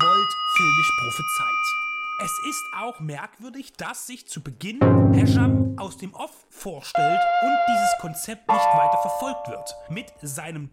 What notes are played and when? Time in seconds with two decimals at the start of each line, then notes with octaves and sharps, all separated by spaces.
0.01 D#6
0.56 D7
4.81 F2 G#2 B2 D#3 C4 C#4
6.95 F5
8.49 D5 F5 A5 B5 C#6 D6